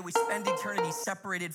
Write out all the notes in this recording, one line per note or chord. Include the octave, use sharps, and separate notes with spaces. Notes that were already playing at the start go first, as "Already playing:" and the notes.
A#4
C5
A#4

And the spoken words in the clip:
we spend eternity separated